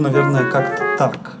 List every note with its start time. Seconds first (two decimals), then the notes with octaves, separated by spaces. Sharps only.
0.13 C#3 D#4 F4
0.35 E4 F#4
0.57 C#3 F4 G4
0.71 A4
0.80 F#4 G#4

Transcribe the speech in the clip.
наверное, как-то так,